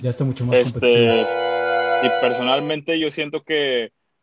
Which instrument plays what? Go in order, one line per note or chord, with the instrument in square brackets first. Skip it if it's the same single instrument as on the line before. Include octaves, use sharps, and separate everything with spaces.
[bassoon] A#2 [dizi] B4 [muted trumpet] F5 [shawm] F#5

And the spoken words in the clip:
Ya está mucho más este, Y personalmente yo siento que